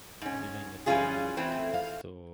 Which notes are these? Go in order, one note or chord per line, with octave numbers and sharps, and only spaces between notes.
G#2 C#4
E3 G3 G#3 C#4 F4 G#4
E3 A3 C4
F5